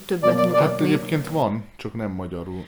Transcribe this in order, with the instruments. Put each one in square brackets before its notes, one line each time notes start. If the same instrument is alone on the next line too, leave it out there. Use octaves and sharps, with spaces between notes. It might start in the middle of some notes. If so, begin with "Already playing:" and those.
[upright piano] B2 F#3 A#3 [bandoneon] D5
[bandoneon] D5
D5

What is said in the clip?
többet Hát mutatni. egyébként van, csak nem magyarul.